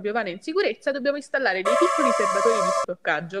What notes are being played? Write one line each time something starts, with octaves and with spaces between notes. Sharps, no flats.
C#5 D5 E5 C6